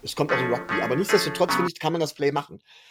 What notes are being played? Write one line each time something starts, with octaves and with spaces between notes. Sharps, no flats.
F3 A3 C#4 G#4
F3 A3 C#4 G#4
F3 A3 C#4 G#4
C#3 F#3 B3